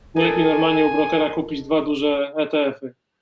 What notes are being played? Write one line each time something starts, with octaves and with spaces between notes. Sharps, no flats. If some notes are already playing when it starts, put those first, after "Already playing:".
D#4 A4 A#4 G#5